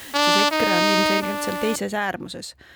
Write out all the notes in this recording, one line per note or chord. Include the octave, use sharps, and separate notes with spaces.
D4
D#4
D4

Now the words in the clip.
siis EKRE on ilmselgelt seal teises äärmuses.